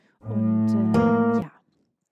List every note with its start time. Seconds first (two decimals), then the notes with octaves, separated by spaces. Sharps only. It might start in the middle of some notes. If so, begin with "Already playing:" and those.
0.23 A2
0.94 A#3